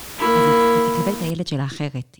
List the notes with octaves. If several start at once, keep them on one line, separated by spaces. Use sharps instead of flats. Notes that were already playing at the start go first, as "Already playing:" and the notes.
A#3 E4